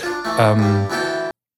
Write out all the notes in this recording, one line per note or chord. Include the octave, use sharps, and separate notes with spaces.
D4 F4
E3 A3
G2 G3
D2 E3 B3 E4 A4 G5